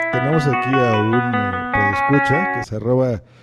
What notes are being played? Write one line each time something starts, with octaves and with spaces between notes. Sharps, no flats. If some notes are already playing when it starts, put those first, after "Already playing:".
Already playing: E4
B3
B3
F#4
F#4
B4
B3
B3
B3
C#4
C#4
C#4
F#4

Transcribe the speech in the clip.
Tenemos aquí a un eh, podescucha que se arroba